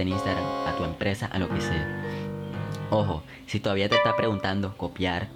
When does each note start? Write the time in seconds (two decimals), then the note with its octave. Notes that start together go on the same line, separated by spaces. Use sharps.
0.11 G#3 C#4 F#4 C5 F5
1.37 A#3
1.50 G1
1.63 A6
2.03 A#4
2.53 G#1
2.99 D2
3.92 D5 B5 D6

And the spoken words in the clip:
en Instagram, a tu empresa, a lo que sea. Ojo, si todavía te está preguntando copiar,